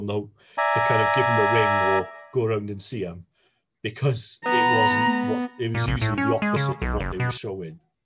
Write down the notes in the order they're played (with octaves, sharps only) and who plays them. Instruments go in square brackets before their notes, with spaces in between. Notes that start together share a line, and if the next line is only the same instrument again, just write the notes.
[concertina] D5 E5 G#5 A#5
[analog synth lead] B3 [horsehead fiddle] A#5
[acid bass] A#2
A#1
A2
C#4
G#3
C#3
B1
F#1
B2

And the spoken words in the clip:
note to kind of give them a ring or go around and see them because it wasn't mm. what it was usually the opposite of what they were showing.